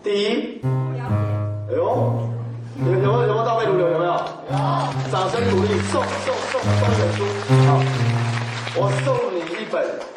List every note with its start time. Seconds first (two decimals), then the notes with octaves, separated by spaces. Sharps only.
0.63 C3
1.07 G#2
1.92 A#2
2.78 C3
3.63 D#3
4.49 C#3
4.92 C3
5.34 G2
6.63 G#2
7.49 C3
7.93 A#2
8.78 C3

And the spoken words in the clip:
第一，初步了解。哎呦，有有没有有没有倒背如流？有没有？有。掌声鼓励，送送送送一本书，好，我送你一本